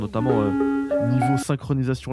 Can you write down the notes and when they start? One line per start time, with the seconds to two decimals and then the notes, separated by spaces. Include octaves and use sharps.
0.19 D4
0.30 C#4 G#4
0.60 G#4
0.91 C#4 D5
1.22 F#5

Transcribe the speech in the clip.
notamment euh, niveau synchronisation